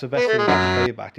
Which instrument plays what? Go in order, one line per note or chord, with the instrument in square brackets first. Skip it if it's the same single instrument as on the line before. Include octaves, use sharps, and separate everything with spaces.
[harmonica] B3
A3
G#3
[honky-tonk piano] F#2 [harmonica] D3 F#3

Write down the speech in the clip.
the best thing about the feedback.